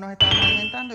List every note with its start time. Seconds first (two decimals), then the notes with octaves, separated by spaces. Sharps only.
0.21 F#7
0.31 G7
0.42 E7